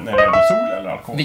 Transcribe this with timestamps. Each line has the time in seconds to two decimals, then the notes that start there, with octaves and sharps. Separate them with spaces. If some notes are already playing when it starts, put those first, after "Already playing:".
0.13 C5
0.18 D#5
0.23 D#6
0.28 C#6
0.33 E5